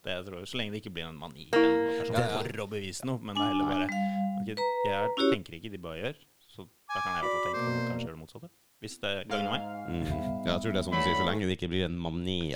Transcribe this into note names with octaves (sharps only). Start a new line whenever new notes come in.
A#3 E4 A#4
D4 G#5
G3 F5
B4 A#5
C#4 E4 F#4 G4 C#5
G#5 D6
F#4 G#4 D5 B5
B2 A#3 C5
G#2 F5
G3 B3 E5
E3 A3 C#5 D5 F#5 B5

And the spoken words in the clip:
Det jeg tror, så lenge det ikke blir en mani igjen. At det er sånn Ja, ja. for å bevise noe, men det er heller bare Ok, jeg tenker ikke, de bare gjør. Så da kan jeg i hvert fall tenke og så kanskje gjøre det motsatte. Hvis det gagner meg. Mm. Ja, jeg tror det er som du sier, så lenge det ikke blir en mani